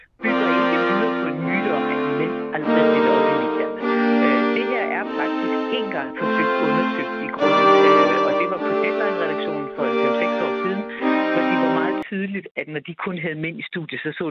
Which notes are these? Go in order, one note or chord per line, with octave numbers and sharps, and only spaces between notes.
F3 C4 F4 A#4 D5
D3 A3 C4 F4
D3 G3 A#3 D#4
A#3 D4 G4
C4 D#4 A4
A3 C4 F4 C5
D#3 G3 D4 G4 D5
A3 D4 G4
A#3 D4 G4 D5
G3 C4 D#4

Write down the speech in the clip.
bygger ikke videre på en myte om, at mænd aldrig stiller op i medierne. Øh, det her er faktisk en gang forsøgt undersøgt i grunden, øh, og det var på Deadline-redaktionen for en 5-6 år siden, hvor de var meget tydeligt, at når de kun havde mænd i studiet, så så